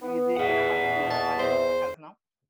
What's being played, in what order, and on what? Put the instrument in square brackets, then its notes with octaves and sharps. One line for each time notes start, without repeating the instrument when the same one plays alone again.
[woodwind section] B3
[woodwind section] E2 [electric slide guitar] D#5 F#5
[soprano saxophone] D4
A5
C5